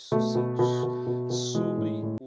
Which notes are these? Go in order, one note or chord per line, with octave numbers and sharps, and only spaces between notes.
B2 A3
B2
B2
B2
B2
B2
E3 G#3
A2
A2